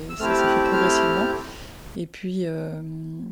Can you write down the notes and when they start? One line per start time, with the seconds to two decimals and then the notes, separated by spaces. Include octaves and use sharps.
0.10 E6
0.19 A3 C4 E4 G4 F6
0.30 E6
0.38 F6
0.46 F#6
0.64 E6
0.73 F6